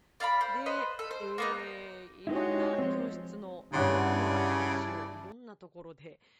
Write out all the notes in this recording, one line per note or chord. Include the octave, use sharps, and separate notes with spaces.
D5 F5 A#5 B5
C5
B4 C5 D#5
A4
C5
A#3 B3 D#4
G#3 D#4 E4 F#4 G4 C#5 D#5
F3 C4 C5
G2 C#3 D4 E4 C#5 D5 F#5 C6